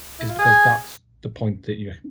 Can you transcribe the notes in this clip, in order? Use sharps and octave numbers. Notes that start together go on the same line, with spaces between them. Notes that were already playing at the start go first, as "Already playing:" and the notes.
E4
F4
G#4